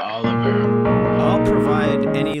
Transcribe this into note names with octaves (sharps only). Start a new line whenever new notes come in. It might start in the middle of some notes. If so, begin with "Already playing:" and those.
A#2
G#3
A#2
B1
A#2
D#4
G#3
G#3
C#4
D#3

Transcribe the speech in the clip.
Oliver. I'll provide any